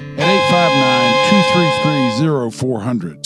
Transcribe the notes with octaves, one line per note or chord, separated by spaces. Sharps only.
C5 G#5